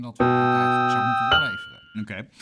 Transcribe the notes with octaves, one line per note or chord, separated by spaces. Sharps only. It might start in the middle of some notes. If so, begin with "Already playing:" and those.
B2 G5 D#6 E6
F6 F#7